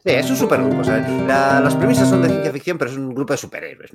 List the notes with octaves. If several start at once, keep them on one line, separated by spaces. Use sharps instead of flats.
C3
G3 G4
G3 A4
C3 G4
D#3 F4
C3 G4
C3 A#4
G3
C5
G3
C3 A#4
D#3
C3
C3
G3
G3